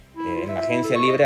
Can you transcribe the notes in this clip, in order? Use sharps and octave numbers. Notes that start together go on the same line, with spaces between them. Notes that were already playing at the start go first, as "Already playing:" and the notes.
E4
F4
E5
E4
A4
C#6
D#5